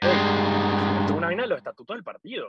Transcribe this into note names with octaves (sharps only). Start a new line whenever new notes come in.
G2 G#3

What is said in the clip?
hey, al final esto es una vaina de los estatutos del partido.